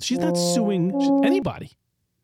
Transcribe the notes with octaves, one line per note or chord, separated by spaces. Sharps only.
F3
C#4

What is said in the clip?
She's not suing anybody.